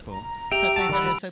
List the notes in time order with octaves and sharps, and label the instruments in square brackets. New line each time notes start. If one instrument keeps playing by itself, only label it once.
[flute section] A#5
[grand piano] G4 [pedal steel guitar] E5 G5 [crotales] D7 F7
[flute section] F#4 A#5 E6 [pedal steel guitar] A5
[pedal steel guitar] D#3 G3 F#5 [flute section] D5 B5 [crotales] E6